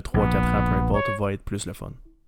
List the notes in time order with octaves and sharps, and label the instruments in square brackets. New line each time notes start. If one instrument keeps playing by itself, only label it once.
[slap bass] A#1 [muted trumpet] B3
[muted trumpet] C#5